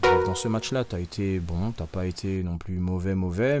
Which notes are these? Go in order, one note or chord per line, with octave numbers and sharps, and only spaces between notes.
F#4 A#4 B4